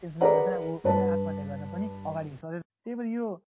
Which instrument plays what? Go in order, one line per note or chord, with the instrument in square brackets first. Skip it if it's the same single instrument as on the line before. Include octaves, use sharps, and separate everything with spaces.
[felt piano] G#4 A#4 B4 D5 F#5 A#5
G2 B4 A5